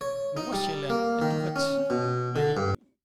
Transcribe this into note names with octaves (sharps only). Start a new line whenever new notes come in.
C#5
D#4
G3
A#3
D#3
C#4
B2
D3
G2